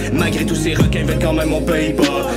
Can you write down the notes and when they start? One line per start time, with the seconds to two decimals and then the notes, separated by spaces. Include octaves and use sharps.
0.18 G2 D3 G3 A3
0.57 D#3
0.75 D#1 C3 G#3